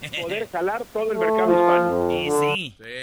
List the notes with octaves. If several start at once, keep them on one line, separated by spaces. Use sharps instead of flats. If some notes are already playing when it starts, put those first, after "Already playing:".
A3
F3
F2
D3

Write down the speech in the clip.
poder jalar todo el mercado hispano. Y sí.